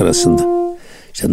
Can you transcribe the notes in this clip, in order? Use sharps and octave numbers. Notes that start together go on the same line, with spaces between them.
F4